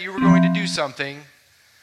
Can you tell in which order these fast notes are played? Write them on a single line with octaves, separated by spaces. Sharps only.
C4 F3 E3